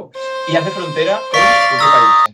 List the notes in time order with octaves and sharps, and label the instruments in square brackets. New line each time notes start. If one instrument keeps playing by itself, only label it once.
[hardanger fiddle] C5
[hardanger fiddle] D5 F5 [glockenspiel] C#6 B6
[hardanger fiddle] A#5 [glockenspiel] D#6 E6 A6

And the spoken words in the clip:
Y hace frontera con, ¿con qué país?